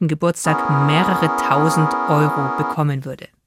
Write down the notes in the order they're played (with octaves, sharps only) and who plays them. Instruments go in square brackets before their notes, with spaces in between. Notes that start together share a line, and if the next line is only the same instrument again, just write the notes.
[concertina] B3 C#4 E4 G#4 A#4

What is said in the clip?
Geburtstag mehrere tausend Euro bekommen würde?